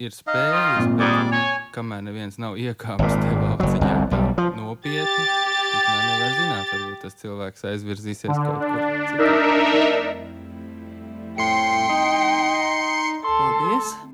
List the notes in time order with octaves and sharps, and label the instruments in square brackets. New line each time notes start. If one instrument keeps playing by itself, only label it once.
[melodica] D#4 D#5 F5
[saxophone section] D#3 F4
[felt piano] G#1 A#2
[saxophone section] G#2 [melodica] G3 D5 D6
[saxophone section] C#5 [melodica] G#5
[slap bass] G#1 A#2
F#1 F#3
G1 C2 F2
B1 G3
F3
[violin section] G4 A6
[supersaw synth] D3
D4
D4 D#4 A#4 E5
[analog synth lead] A2 [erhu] G5 [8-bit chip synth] C6 C7 C#7
[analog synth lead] D#4
[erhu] A4 [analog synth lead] C6